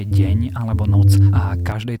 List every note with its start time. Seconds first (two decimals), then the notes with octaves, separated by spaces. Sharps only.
0.11 G2
0.26 F2
0.72 F2
0.88 G2
1.04 G2
1.35 F2